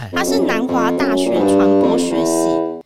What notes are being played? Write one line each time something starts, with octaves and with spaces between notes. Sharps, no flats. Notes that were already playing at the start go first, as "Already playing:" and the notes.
F2
F#2
F2
F2
F#2
A#2
G#2
G2
F2
F2
E2